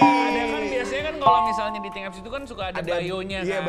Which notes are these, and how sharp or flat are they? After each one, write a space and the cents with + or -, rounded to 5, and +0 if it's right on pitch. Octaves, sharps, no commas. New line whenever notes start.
D4 -30 G5 +0 B5 -45
F5 +0 A5 +0 C#6 -25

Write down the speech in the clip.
Ada kan biasanya kan kalau misalnya di apps itu kan suka ada, bio-nya Iya, kan.